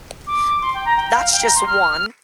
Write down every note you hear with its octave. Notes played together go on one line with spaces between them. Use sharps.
D6
C6
G5
A#5
G5
F5
G5
A#5
C6
F6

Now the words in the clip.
that's just one.